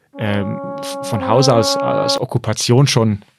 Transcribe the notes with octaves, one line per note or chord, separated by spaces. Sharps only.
C#4
C4
C#4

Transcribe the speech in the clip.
ähm, von Haus aus als Okkupation schon